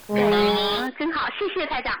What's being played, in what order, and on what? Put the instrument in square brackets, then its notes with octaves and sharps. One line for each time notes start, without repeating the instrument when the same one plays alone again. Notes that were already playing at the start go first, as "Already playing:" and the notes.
[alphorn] G#3